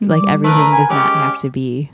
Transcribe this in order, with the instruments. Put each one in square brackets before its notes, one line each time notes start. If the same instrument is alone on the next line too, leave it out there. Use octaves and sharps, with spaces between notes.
[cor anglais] D5
[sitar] C#3 A#4 B4 [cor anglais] A3
[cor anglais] G#5
[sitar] G#3 C#4 [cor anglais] G4